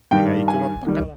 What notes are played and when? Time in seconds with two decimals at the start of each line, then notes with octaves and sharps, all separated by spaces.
0.11 G2 D#3 G3 G5
0.48 G#5
0.87 D#3 G3